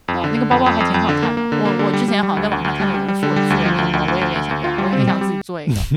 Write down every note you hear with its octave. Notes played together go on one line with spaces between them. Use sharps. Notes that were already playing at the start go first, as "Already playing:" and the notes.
F2
D3
D3
F2
F2
F2
F2
D3
A#3
A#3
D3
A#3
D3
G3
G3
G3
D2
D2
D2
G3
G3
G3
D3
G3
D2
F3
D2
D2
D2
D2
D2
D2
F4
G3
C4
G3
G3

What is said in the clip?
哦，那个包包还挺好看的。我我之前好像在网上看到有人复复原那个包，我也有点想要，我有点嗯想自己做一个，